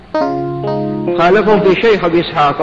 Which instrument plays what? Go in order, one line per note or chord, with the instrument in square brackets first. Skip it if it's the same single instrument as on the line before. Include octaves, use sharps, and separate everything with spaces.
[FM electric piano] D#4
C#3 F4
G#3 D#4
F3
G#3 D#4